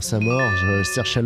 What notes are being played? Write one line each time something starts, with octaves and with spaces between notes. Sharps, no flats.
D#7
D6
A6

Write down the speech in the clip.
sa mort, Serge